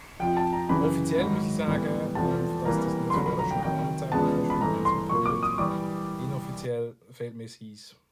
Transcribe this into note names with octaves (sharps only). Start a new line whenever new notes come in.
F2 C3 F3 G5
A5
A#5
F#2 C#3 E3 B5
G#2 D#3 F#3
A2 E3 G3 B3
E2 C3 F3 A3 C4 A5
C3 E3 G3 A#3 A#5
C6
F2 D3 F#3 A3 B5
B5
A#5
G5
C3 D#3 F#3 G5
E2 C#3 F3 G#3 B3 A5
B5
G2 E3 A3 C4 A#5
C6
A#2 F#3 A#3 C#6
D6
D#6
E3 G3 D6